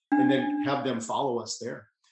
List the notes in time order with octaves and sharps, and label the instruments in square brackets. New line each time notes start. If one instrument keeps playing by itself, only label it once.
[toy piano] D4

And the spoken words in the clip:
and then have them follow us there?